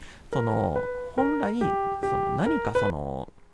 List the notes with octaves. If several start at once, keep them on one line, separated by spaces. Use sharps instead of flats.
A#4
B4
A#4
G4
G4
A#4
B4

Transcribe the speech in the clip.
その本来その何かその